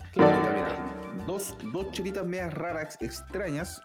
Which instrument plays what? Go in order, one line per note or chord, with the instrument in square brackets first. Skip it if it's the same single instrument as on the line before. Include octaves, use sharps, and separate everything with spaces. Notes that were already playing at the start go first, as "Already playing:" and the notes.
[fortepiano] F#2 D#3 F#4 A4 D5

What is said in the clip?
¿Qué trajo? Puta, mira, dos, dos chelitas medias raras, extrañas.